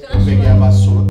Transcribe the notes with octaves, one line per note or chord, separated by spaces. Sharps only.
G2
G2